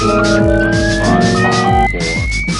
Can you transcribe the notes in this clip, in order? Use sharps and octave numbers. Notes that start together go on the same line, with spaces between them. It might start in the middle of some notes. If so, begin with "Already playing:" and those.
Already playing: A2 E3 G#3
D#5
D5
D5
D#5
A#2 F#3 A#3 F5
F#5
G5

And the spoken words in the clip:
X minus five, four,